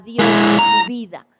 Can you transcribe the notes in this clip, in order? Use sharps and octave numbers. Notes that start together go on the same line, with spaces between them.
G#3 E4
A#5